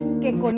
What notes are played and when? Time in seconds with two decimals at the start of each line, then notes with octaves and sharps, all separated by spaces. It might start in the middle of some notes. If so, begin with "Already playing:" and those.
Already playing: D#2 D#3 A#3 D4
0.33 F3